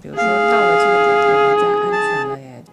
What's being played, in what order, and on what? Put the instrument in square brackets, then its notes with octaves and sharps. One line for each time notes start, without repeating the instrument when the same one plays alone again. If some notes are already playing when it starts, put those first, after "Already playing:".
[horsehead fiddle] G#4 [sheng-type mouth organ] F5
[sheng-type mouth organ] A5